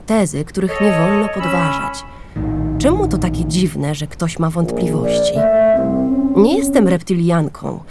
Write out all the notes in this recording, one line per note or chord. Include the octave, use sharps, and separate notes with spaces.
A4 C#5 D#5
C#4 B5 E6
A#1 A2 D#3
A#1
D5
A3 E5
C2 C4
C#4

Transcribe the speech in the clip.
tezy, których nie wolno podważać. Czemu to takie dziwne, że ktoś ma wątpliwości? Nie jestem reptylianką.